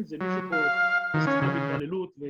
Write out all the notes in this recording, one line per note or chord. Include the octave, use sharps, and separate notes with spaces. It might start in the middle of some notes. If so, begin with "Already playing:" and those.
F#3
F5
D#3
C#4
C#3